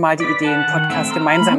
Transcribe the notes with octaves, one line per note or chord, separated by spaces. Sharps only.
B4 D5 B6
F#5 A5
D#3
A3 C4 E6
A#5 C6 F6
B5